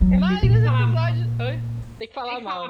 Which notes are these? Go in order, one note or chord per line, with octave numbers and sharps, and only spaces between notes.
F#3
A#2